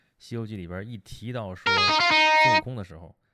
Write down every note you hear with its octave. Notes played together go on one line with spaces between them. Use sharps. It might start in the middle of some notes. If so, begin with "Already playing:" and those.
A#4
G#4
D#4
F4
D#4